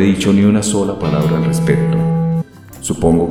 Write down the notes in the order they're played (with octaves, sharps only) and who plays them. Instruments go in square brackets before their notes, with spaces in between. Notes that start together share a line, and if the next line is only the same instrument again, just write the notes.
[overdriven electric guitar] E3 E5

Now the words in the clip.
dicho ni una sola palabra al respecto. Supongo